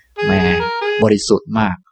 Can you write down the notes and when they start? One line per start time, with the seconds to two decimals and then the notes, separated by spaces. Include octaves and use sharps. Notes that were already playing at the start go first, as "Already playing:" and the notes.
0.18 G#4
0.39 G#4
0.60 A#4
0.81 G#4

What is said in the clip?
แหมบริสุทธิ์มาก